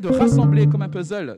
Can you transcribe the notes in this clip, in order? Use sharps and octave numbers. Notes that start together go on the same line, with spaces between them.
C4
A#3
C#3
D3